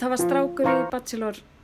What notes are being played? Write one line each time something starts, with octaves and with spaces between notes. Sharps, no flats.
F3 F4
E3 C5 F5 A#5 C#6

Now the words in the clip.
það var strákur í bachelor